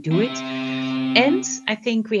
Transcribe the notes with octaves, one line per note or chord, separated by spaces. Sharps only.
C4 E5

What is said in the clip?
do it. And I think we